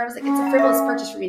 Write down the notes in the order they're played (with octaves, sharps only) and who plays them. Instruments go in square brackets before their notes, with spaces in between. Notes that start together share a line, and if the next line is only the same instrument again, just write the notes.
[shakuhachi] C#4
[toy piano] F#5 A#5
A#4 E5